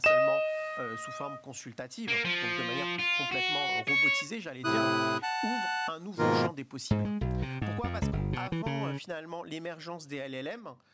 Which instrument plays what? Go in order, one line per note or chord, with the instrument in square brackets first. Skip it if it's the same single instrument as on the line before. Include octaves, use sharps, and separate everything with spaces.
[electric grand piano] D#5 E7
[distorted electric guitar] A#3
F3
F4
F#4
C#5
[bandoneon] A2 C3 E4 D#6 F#6
F#5 A5 F#6
G#2 B2 D#3 A#3 F4 A#4
[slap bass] G#2
G#3
B1
C3
G#2
F2
C#2
G1
B2
E3
C#3